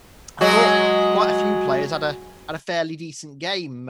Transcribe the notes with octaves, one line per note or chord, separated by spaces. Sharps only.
F#3 G#3 F#4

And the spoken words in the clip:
I thought quite a few players had a had a fairly decent game.